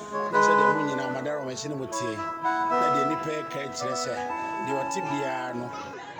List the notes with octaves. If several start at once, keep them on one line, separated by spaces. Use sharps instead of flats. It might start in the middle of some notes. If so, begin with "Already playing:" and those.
Already playing: G#3
C#5
G#3 B4
D4
A3
A3
E4 C#5
E5
E4
F#5
B3 E5
E4
B3
D5
B3 E5
F#5
G#5
E4 A5
C#4
E4
C#4